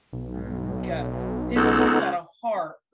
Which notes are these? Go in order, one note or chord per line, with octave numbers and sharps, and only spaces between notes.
B1
C#2 B3 D#4 A4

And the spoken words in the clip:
Mm-hmm. He got us. His he's got a heart